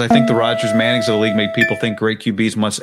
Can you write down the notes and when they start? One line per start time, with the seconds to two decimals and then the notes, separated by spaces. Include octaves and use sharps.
0.10 A#3 E5
1.61 A6 D7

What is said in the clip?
I think the Rodgers Mannings of the league made people think great QBs must